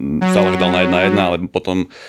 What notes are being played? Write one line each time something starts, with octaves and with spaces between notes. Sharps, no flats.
F#3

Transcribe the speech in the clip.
Salah dal na 1-1, ale potom